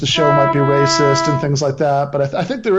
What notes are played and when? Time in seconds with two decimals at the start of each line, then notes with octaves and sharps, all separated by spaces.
0.17 E4
0.50 E4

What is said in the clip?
the show might be racist and things like that, but I, th- I think there